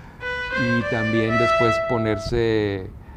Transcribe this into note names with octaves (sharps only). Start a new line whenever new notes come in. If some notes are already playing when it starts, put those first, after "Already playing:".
B4
C5
D5
E5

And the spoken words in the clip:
y también después ponerse